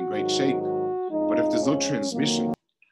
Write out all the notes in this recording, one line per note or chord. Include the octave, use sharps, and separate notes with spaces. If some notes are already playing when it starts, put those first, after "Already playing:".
Already playing: F#4
G#2 D#3 F#3
F#4
F2 F3 G#3 D#4
C#4
F2 D#3 F#3 A#3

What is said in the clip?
in great shape. But if there's no transmission,